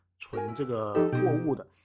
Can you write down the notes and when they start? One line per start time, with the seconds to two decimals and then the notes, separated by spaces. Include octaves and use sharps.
0.33 F#4 A#4 G#5
0.48 E4
0.95 F3 D#4 G4 A4
1.12 B2 D#4 F4 G4